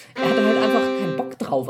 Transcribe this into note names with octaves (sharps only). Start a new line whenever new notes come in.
C4 G4